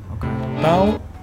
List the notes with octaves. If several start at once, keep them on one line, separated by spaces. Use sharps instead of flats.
A2 C3
D4 G#4